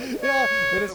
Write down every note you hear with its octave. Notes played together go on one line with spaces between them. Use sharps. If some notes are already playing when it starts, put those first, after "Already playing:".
C#5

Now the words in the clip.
yeah, it is.